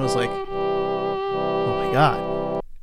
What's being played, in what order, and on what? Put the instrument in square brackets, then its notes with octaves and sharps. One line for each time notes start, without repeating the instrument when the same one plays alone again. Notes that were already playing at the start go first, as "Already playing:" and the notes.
Already playing: [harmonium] C3 E3 G3 [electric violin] G4
[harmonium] C3 E3 G3 [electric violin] G4
[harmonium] C3 E3 G3
C3 E3 G3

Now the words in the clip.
was like, Oh my god.